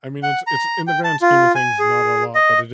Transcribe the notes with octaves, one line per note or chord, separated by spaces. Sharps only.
F#5
A#5
G5
A5
F4
G#5
G#4
D#5